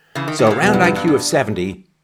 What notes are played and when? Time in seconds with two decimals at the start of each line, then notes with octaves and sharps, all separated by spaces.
0.15 C#3 E3
0.28 D#3
0.39 D#3
0.47 B2
0.51 A#2
0.61 E2 B2 G3 B3
0.73 G2
0.84 G2
0.96 G2
1.08 G2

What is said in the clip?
So around IQ of 70,